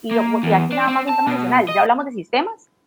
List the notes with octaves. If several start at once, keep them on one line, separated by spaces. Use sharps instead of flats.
A#3
E2
D4
C4
A5
B2
D#5